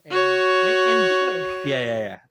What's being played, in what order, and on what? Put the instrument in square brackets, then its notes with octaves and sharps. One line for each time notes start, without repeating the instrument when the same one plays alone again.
[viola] F#4 C#5